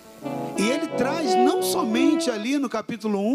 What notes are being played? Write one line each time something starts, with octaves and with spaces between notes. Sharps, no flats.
C#3 E3 B3 D4
E4
C#3 F#3 B3
F#4
B2 F#3 B3
E4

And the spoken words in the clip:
E ele traz não somente ali no capítulo